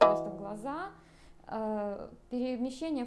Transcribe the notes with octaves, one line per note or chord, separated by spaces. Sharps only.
E3 F#4 D#5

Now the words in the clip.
просто в глаза э, перемещение